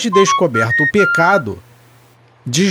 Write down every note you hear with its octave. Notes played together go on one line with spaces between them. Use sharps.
C6
C#6
F6
A#6
F6